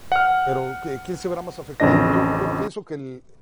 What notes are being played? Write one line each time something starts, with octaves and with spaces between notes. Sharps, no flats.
F#5 F6
A1 F2 C#3 D4 D#5 A#6